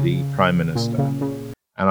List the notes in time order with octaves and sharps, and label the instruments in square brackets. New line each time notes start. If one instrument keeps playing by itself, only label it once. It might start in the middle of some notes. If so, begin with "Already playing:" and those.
Already playing: [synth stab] C#3
A#2
C#3
C#3